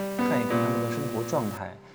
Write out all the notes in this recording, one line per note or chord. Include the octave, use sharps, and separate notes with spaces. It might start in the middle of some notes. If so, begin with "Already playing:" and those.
Already playing: G3
B3
A#2